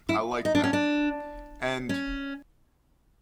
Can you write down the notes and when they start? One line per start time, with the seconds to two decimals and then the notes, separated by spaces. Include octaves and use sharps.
0.09 E4
0.45 D#4
0.55 D4
0.63 C#4
0.73 D4
1.89 C#4